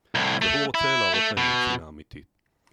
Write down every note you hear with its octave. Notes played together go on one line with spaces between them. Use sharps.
C2 A2
A3
E4
A3
B2